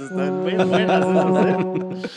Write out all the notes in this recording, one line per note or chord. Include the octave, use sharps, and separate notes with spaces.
F#3